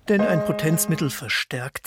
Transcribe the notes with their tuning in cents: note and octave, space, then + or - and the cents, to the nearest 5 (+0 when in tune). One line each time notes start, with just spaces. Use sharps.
G#3 +0 C5 +30 D#5 +0